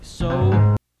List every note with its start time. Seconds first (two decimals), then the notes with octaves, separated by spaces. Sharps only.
0.20 B2
0.30 C3
0.40 G2
0.51 G#2